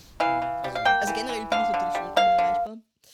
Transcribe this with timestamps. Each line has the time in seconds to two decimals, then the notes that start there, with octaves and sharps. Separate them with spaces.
0.20 E3 F5
0.42 E3
0.64 G3
0.75 F5
0.85 A#3 G5
1.07 E3
1.29 E3
1.52 D3 F5
1.74 D3
1.95 G3
2.16 A#3 F5
2.38 D3